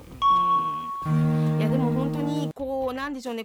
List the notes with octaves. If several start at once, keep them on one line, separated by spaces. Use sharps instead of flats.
C#6
D#3 A#3